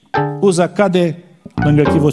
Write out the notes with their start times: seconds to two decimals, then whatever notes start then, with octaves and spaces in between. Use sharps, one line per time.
0.14 D3 G#4 A4 G5
1.58 A#1 F#5
1.85 F2 G3 C#4 A#4 C5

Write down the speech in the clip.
Uza cade lângă chivot